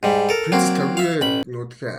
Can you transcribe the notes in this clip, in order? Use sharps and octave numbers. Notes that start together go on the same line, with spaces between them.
G#2 G3
A4 A#4
F#3 A#3 C4
E5 F5
A1 B5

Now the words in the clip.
Princess Kaguya нөгөө тх